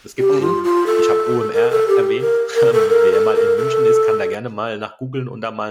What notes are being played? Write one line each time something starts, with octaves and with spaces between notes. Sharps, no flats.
G4
F4
F4
A4
A#4
A4
G4
A#4
A#4
A4
A#4
A4
A#4
A4